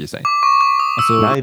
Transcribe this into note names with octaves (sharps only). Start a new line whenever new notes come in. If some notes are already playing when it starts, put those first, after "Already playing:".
D6
C#6
D6
D#6
E6